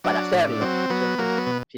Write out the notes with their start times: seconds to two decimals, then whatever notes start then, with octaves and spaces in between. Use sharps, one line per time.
0.04 F#3 D4
0.33 A2
0.61 F#3 C4
0.90 F#3 B3
1.19 F#3 A#3
1.38 B3
1.47 B2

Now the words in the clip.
para hacerlos. Si